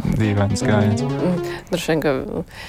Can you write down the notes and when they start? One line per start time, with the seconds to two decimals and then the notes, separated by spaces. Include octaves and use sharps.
0.24 C4
0.37 C#4
0.50 B3
0.62 C3 B3
0.71 A#3
0.81 A3
0.90 A#3
0.99 C#3 B3
1.09 C#4
1.19 E4
1.37 F4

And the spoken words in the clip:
dīvains gājiens. Mm, Droši vien, ka